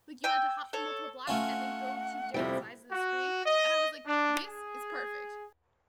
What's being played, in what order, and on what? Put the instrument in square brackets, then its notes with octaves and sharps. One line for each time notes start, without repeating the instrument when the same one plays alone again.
[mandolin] G5 G#5 E6
A4 C#5
[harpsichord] A3 C#4 F4 [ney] F#5
[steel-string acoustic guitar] F2 C3 G3 [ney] E4
[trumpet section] F#4
D#5
D4
G#4